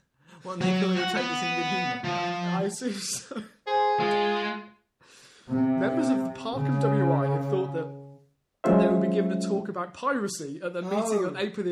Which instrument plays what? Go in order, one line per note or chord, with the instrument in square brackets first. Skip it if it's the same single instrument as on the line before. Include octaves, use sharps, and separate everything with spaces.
[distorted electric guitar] F#3
F#4 F#5
B3
F3
[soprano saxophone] G#4 [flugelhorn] C5
[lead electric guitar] G#3 [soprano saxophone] F4 [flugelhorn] G#4
[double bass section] C3
C#3
[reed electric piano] F#3 G#3 C#4 F4 C5 E5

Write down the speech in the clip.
Well, and they thought he would take this in good humour. Uh, I assume so. Don't. Members of the Parkham WI had thought that they would be given a talk about piracy at the meeting oh, on April the